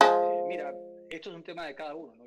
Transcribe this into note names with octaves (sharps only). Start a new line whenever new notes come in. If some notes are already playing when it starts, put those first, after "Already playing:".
F3 G#3